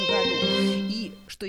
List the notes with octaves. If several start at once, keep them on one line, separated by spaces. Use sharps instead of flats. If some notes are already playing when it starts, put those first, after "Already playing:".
Already playing: C5
A#4
C4
G3